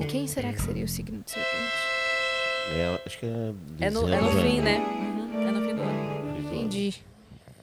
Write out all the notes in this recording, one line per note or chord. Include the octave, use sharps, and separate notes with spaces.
D3
G#2
F1
C5 E5
G3 A3 G#4 A4 C#5
G3 B3 D4 E4 G#4
A3 A#4 D5
D3 E3 G3 G#3 G#4
D4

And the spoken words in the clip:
E quem será que seria o signo de serpente? É, acho que é É no, é no fim, né? Uhum, é no fim do ano. Fim do ano. Entendi.